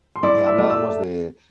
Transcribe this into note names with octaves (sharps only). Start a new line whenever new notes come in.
C6
E4 D5 D6
E5 E6
A3
E5 E6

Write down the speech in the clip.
eh, hablábamos de,